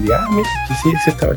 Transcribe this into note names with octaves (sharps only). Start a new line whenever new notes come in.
E6
C6
A#5
G#5
G#5
C6
G#5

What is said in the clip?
diga, ah, mira, pues sí, sí estaba